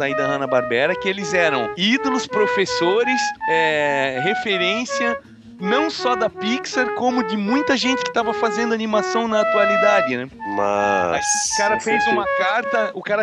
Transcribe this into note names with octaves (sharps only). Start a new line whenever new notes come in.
D#5
D#5
B4
G#4
A4
B4
B4
G#5
A5
A5
F#5
E5
C#5
G#4
F#4
F#4
G#4
A4
B4
B4
G#4
F#4
E5
A5
G#5
G#5
A5
G#5
C#5
C#5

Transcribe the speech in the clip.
aí da Hanna-Barbera, que eles eram ídolos, professores, é, referência não só da Pixar, como de muita gente que tava fazendo animação na atualidade, né? Mas. O cara fez uma carta, o cara